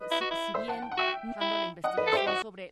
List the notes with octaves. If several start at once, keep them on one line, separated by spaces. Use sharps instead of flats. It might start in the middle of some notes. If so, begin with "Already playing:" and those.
Already playing: B4 D#5
E4
F#4
E4
C5 E5
F#5 A5
G5
F#5
F#4 E5 G5
E4
D#5 F#5
B4 D#5
A4
G4 C5 E5
F#4 D#5 F#5